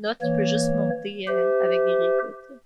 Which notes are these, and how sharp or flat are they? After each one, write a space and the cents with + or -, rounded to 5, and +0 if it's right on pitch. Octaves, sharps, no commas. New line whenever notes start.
E3 +0 A#3 +0 C#5 +0
G4 +0 C5 -35 E5 -15